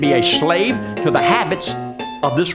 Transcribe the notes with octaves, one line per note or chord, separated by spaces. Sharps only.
F3
C#4
G#2
F2
F4
F#4
C5
B2
A5
D5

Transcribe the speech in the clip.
be a slave to the habits of this